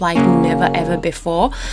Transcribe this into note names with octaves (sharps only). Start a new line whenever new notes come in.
C#3 F#3 A#3 C#4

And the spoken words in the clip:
like never ever before,